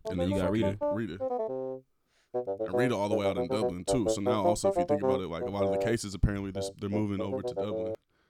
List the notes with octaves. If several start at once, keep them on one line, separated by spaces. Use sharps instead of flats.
A3
C4
D4
D4
D4
D4
C4
B3
A3
C3
B2
G2
A2
B2
A2
G2
B2
C3
B2
G2
A2
B2
F3
G3
F3
D3
C3
B2
G2
G2
F2
A2
C3
B2
G2
A2